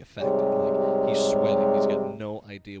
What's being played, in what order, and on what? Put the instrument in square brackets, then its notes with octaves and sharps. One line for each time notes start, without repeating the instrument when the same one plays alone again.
[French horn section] G#2 C3 G3 G#3 C#5